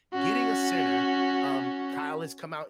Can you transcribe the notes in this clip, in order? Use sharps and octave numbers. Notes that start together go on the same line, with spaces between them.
C#4 F#4